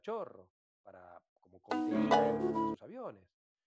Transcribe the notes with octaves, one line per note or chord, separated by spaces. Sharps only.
B3 D#4
D2 A2 A3 C#4
A#4 B4 D5 F#5 G#5
F4 F#4
E4 B5